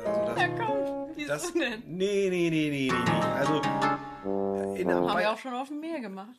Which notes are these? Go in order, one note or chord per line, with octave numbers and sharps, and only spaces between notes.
F3 G#3 A3 E4 G4 D#5
B2 D#3 F4
C#4
F2 B3 F#4 A4
A#2 D#3 F3 G3 G#3 A#3
C4 D#4
C#4 D#4
C#3 G3 G#3 D#4 G#4
D4 F4 G#4 A4 C5
G2
F2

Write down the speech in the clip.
Also das, Ja, komm. Wieso das, denn? nee, nee, nee, nee, nee, nee. Also in, Haben wir auch schon auf dem Meer gemacht.